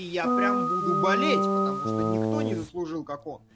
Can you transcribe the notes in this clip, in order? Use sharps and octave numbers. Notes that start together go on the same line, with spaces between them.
B3 D#6
G3
A2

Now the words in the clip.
я прям буду болеть, потому что никто не заслужил, как он.